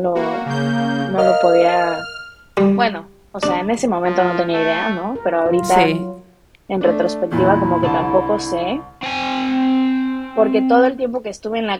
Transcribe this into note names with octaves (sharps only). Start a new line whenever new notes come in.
A#3 F#4
C#3 A#3 G6
A#4 D#5 F5 F6
G3
D4
F3
A3
A#4
F4
F#3
F#3
A3 D4
E2 A#2 E4
C2 D3 A5
C4 G#5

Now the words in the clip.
lo, no lo podía, bueno, o sea, en ese momento no tenía idea, ¿no? Pero ahorita, en retrospectiva, como que tampoco sé. Porque todo el tiempo que estuve en la